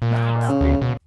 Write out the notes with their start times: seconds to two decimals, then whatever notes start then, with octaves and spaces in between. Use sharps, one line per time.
0.02 A#2
0.49 C#3
0.61 D2
0.82 B2